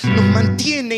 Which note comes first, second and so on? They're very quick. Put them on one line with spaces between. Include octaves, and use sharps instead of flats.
B2 G3 G2